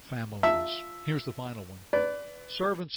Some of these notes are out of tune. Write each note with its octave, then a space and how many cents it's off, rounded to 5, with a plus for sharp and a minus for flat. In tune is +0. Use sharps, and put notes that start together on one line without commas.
F4 -5 E5 +0 A5 +0
B4 +20 D5 -15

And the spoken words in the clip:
families. Here's the final one. Servants